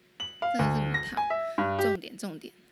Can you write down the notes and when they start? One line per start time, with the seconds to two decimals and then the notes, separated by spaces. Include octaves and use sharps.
0.20 F#7
0.42 F5
0.59 D2
0.94 A#6
1.17 G#5
1.30 E5
1.58 G2
1.79 G4